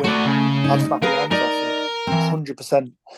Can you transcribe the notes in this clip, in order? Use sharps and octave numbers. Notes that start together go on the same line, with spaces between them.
A3 F#4 D5
C#3
D#4
G#4 A#4 B4 F5 A#5
D#4 A#4 D5 D#5
E3 C4